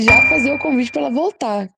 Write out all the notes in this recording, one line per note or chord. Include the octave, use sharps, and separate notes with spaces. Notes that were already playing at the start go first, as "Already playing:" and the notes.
D7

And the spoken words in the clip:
já fazer o convite para ela voltar,